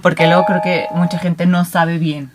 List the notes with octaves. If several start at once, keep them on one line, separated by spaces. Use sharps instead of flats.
D#5 G#5 A5